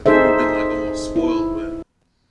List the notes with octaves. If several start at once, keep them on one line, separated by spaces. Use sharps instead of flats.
D#4 G#4 A4 C5 E5
E4